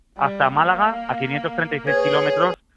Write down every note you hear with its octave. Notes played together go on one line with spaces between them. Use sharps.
G3
A#3
G#4 B4 C#5 G#6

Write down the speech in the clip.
hasta Málaga, a 536 kilómetros,